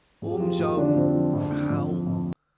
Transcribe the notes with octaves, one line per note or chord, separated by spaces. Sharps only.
F2 G#4
G4
F3 F4
F2 F4
D3 D4
F2 C4
F3
F2
D3
F2
F3
F2